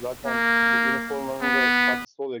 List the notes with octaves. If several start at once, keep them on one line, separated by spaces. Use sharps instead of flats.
A#3
B3